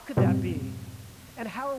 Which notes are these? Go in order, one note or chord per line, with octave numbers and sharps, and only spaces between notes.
F2 G#2 B2 G3 C4